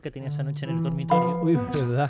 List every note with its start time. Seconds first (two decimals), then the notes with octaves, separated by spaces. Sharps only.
0.20 D3
0.65 E3
1.10 F3 B4 F5 B5
1.55 B3